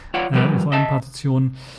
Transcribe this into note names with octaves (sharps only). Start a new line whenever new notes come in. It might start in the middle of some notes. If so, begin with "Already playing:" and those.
F4 C#5 D5 F5 F#5
D#3 F3 G3 G4 A#4 B4
D#5 E5 A5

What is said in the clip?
Äh, LVM-Partitionen.